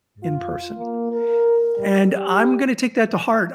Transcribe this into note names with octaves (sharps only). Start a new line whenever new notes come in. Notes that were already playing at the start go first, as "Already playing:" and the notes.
F4
A#3
A#4
G3
G4